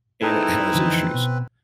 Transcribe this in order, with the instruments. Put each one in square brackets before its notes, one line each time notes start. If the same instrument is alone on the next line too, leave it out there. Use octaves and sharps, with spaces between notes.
[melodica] C4 B4 [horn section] D#4 E4 [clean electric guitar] G#4 A4
[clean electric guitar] F2 D3 E3
B2